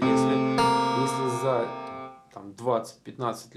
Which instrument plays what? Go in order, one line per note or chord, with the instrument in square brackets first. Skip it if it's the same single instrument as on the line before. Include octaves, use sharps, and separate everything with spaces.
[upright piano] C3 A3
[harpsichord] A#3